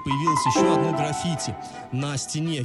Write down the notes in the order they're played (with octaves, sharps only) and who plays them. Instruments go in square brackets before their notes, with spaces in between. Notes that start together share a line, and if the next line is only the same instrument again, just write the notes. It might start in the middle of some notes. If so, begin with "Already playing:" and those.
Already playing: [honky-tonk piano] C6
B5
C6
B5
A5
[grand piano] G3 C4 E4 [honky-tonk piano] G5
[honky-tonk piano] E5
F#5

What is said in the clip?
появилось еще одно граффити. На стене